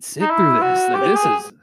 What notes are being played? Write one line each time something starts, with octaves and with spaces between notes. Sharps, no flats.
D#4
E4
F#4
G4
G#4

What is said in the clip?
sit through this. Like this is